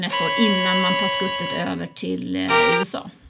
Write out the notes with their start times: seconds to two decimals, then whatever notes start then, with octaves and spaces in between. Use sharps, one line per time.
0.10 C#5 B5
2.48 G4 A#4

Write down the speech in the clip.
nästa år innan man tar skuttet över till eh, USA.